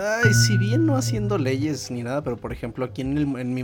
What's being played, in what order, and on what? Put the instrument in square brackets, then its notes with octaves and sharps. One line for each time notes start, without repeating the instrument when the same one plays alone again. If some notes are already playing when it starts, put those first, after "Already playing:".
[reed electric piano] A#2 F#6